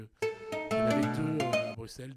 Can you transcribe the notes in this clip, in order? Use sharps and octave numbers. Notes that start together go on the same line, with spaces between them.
A4
D#4
A3
D4
B2
F4
D#5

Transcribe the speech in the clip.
il y en avait deux à Bruxelles,